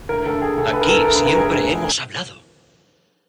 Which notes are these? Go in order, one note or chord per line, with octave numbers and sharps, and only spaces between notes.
D2 A#4
D2 A4
D2 G#4
D2 A4
D2 B4
A#4
D3 A4
A#4
D3
B4
D2 A#4
F1 G#4
F1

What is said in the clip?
Aquí siempre hemos hablado.